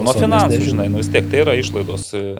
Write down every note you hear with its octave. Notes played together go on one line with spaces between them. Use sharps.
G2 D#3 A#3 D4